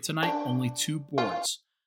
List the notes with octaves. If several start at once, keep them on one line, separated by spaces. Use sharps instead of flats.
D4
F4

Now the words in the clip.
tonight, only two boards.